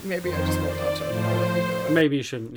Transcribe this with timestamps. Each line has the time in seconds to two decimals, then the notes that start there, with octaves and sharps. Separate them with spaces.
0.21 F2 D#3 C5
0.63 D5
1.05 A2 F3 C5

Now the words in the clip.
Maybe I just won't touch it. I'll let you do it. Maybe you shouldn't.